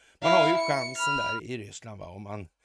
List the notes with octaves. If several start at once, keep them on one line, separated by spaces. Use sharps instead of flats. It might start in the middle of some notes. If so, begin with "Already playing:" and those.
E4 F5
C#7
B5 F6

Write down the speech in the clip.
man har ju chansen där i Ryssland va, om man